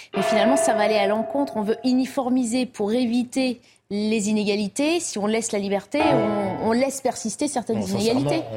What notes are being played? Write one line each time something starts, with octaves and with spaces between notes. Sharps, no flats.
G4 G#4 E5 F5
E4 A4 F#5 G#5